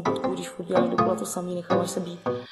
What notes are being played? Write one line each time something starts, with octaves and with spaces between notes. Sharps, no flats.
G#2 C3 A4 B5
C4
A#2 C4 C#4
A3 F4 G#5 D#6
E3 G3 C#4 F#4
B2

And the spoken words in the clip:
budku, když furt děláš dokola to samý, necháváš se být,